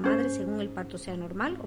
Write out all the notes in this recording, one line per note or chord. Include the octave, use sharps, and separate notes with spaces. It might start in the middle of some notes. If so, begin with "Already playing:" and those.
C#4 C5